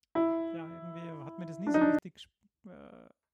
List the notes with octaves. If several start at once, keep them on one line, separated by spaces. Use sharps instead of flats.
E4
D4
D#4
D4